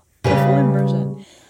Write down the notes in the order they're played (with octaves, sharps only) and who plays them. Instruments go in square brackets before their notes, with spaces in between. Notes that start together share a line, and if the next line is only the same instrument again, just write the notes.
[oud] C#3 G3 B4